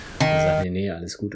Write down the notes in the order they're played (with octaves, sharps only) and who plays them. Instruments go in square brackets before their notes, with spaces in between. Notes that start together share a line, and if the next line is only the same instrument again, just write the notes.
[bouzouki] D#3